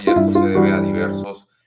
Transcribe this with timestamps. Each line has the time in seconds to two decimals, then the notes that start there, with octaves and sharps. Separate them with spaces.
0.07 F4
0.16 G2 E4
0.35 F4
0.54 E3 G3 F#4